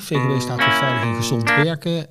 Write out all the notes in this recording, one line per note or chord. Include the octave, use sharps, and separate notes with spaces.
B2
A#3 C#4 E4
A#2
A#3 D4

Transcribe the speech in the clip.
VGW staat voor Veilig en Gezond Werken.